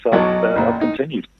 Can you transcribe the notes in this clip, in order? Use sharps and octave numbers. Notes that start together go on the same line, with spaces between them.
B1 F#3 D#5 A5
A1 A#2
D#4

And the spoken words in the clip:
So I've, uh, I've continued.